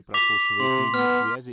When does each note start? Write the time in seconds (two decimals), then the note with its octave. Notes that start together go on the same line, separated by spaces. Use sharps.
0.14 D6 B6 F7
0.60 C3 C6
0.94 B3 F6